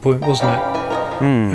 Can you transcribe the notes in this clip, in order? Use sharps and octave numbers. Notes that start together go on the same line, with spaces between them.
G5 A#5
E3 C#4 G4 F5 B5
E3 B4 G#5
A#4 C#5 D#5
F3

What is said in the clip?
point, wasn't it? Hmm.